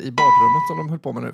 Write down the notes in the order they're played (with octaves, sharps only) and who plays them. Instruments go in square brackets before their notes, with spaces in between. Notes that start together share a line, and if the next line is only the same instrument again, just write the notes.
[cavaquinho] B5